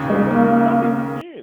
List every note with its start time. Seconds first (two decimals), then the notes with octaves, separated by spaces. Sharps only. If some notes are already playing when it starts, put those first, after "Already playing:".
Already playing: D#2 C#3
0.10 G#3
0.31 A#3